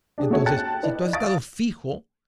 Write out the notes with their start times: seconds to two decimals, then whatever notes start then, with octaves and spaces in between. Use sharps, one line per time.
0.18 D4 G4 G#4
0.30 A3 C#4 F#4 G#4 C#5
0.46 G5 A5 F#6 A6 C#7
0.83 E4 B4 D5 D#5
1.13 F5 A5 C#6 D#6 A6 D7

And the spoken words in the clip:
Entonces, si tú has estado fijo,